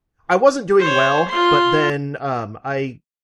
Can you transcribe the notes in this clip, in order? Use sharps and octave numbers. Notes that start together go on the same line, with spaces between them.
C5 C#5
F4 C6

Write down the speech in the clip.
I wasn't doing well, but then um I